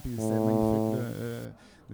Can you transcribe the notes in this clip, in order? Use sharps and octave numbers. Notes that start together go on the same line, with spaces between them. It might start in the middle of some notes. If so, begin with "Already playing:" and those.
A2